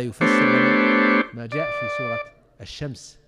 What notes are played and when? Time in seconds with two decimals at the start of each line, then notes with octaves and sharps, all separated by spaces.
0.21 A3 B3 D4 G4 C5 C#5
1.52 D5